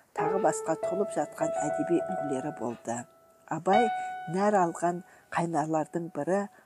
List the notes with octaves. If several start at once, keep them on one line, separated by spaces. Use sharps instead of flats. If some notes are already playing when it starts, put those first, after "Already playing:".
G#4
A4
E5
E5
F#5
E5
E5
F#5
E5
F#5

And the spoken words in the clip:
тағы басқа толып жатқан әдеби үлгілері болды. Абай нәр алған қайнарлардың бірі